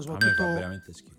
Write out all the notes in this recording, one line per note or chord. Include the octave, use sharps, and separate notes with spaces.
G6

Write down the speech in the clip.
Soprattutto a me fa veramente schifo.